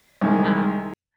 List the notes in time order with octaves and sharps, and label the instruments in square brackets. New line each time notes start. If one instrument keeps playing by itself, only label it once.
[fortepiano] C2 D#3 G#3